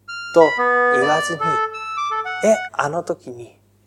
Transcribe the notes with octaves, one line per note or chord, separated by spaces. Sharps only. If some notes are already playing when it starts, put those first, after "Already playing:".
F6
B5
B3
D5
A4
E6
D6
A4
F#5
F#5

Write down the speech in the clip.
と言わずに、え、あの時に、